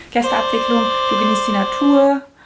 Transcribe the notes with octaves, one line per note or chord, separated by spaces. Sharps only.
C5 D5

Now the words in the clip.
Gästeabwicklung, du genießt die Natur